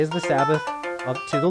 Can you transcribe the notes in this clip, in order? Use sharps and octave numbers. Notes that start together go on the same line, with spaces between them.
A#4
F3
A4
B4
D4
F3
F3
G4
E5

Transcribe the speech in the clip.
is the Sabbath of, to the